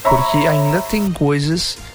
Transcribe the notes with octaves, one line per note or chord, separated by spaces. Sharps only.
C#5 E5 A#5 B5 C#6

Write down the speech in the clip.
Porque ainda tem coisas